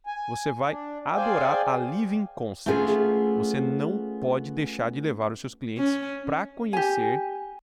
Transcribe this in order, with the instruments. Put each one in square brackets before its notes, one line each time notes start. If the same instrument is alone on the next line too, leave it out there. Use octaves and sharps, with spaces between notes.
[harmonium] G#5
D4
G#4 C5 D5 F5 G5 G#5
[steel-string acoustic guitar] A3 B3 C#4 F4 G#4
[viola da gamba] C#4
[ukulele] G4 G#5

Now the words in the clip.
Você vai adorar a Living Concept. Você não pode deixar de levar os seus clientes para conhecer